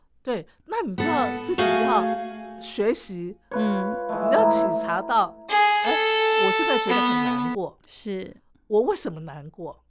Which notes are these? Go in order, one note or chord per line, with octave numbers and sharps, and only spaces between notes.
B3 A4
A3 F#4 G#4 F5 G#5
F4 B4 C#5
E3 G#3 A3
A2 E4 A#5
G#4
A4
B3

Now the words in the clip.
对，那你就要自己要学习，嗯，你要体察到，哎，我现在觉得很难过，是，我为什么难过？